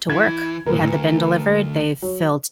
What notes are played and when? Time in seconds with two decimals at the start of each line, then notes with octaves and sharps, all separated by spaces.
0.10 E3 G#6
0.66 D2 A#4 B4
2.02 F#3